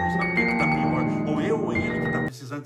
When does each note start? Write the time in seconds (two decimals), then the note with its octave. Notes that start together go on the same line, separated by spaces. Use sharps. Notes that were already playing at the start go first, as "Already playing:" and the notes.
Already playing: F2 A#6
0.14 F#3
0.21 C#7
0.36 A#3 C7
0.48 C#7
0.59 D#3 C#7
0.72 C#7
0.83 A#1
1.06 G#3
1.29 A#1
1.52 A#2
1.75 F1 C7
1.90 A#6
1.97 D#3
2.05 A#6